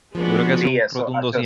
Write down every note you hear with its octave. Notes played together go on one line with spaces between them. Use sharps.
F3 G#3 B3 D4 F#4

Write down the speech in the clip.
¿Tú crees que eso es un rotundo sí?